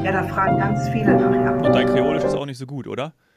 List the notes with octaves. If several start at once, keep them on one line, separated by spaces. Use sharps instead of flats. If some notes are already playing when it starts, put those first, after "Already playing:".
Already playing: G1 G2 E3 G5
F1 E2 D3 F5
B1 B2 G3
B1 B2 G3 D5
D5
D3 G3 C5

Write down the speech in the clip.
Ja, da fragen ganz viele nach, ja. Und dein Kreolisch ist auch nicht so gut, oder?